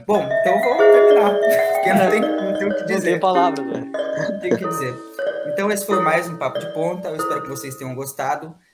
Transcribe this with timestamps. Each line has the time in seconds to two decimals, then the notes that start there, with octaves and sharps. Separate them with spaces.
0.15 D#5
0.31 E5
0.47 F5
0.63 F#5
0.72 D#5
0.79 E4 G#4 C5 E5
0.94 D#5
1.11 D5
1.27 D5
1.43 E5
1.59 F#5
1.75 G5
1.91 F5
2.07 D#4 G4 A#4 D#5
2.23 D5
2.38 D#5
2.55 D5
2.70 C#5
3.35 C#4 E4 G4
3.94 D#5
3.99 D5
4.62 E4 A4 C#5
5.19 C#5
5.27 D5
5.91 E4 A4 C#5
6.55 D5
7.19 E4 A4 C5